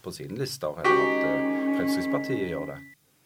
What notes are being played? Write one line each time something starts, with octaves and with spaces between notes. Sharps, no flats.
D#3 G#3 C#4 D#4 F#4 G4 B6